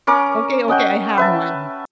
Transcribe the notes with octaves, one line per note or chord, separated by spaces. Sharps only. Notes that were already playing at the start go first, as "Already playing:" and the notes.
C#4 A#4 D6
C#4 D#5 F#5 G5
B4 E5 A5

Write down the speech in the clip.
Okay, okay, I have one.